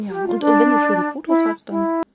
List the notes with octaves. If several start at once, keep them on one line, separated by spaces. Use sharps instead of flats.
G4
F4
D4
E4
E4